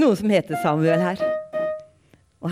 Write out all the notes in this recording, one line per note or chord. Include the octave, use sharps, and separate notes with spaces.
F5
D#5
D#5
D#5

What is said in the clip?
noe som heter Samuel her. Og